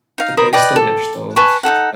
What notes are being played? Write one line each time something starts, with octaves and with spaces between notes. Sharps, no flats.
D#4 F5
A#4 C5 B5 D#6
B4 D5 D#5 G5
A4
B4 G#5 A5 C#6
D#4 F#4 A4 F#5